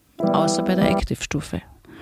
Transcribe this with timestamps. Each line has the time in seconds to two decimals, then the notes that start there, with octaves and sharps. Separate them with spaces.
0.20 G3 B3 E4
0.81 G3 B3 E4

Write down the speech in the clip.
außer bei der Active-Stufe.